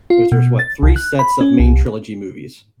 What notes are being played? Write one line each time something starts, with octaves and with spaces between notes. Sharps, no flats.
F4
B2
A6
C2
F#6
B5
C#4
C2